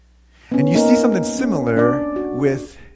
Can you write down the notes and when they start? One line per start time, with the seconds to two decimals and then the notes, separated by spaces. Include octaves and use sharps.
0.52 B3 C#4
0.74 A#3 D#4 A#4
1.39 C#4
1.77 D4 D5
2.16 F#4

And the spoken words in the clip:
And you see something similar with